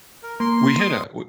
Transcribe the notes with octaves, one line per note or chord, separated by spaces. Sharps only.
A#4
A#3 C6
D#6